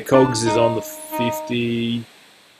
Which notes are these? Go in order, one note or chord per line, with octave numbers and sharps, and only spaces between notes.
D4
D#4
D#4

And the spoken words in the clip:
Cogs is on the 50.